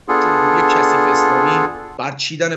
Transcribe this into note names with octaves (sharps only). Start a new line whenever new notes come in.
B3 D4 F4 G#4 A4